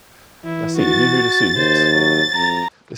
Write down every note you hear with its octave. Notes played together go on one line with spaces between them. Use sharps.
E3 E4
F#4 A6
D#2 C5
F#3
F2 A#5